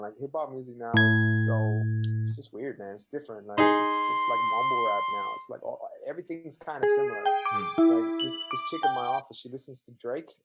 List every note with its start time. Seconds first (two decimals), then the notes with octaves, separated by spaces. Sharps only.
0.94 A2 G#6
3.58 D#4 G#4 C6
6.83 G#4
7.26 G5
7.45 D6
7.78 E4
8.20 F#7
8.51 D6
8.83 G5